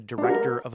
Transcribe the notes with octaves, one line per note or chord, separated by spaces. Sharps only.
D4
F#4
A#4